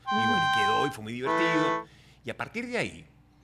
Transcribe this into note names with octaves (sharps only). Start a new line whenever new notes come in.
G5 C6
E3 A3 B4